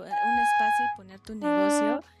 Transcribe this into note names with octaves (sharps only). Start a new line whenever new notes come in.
G#5
D4